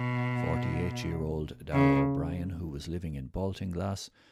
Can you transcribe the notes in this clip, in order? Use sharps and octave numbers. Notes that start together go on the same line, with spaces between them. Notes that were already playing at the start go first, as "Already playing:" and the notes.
Already playing: B2
C#3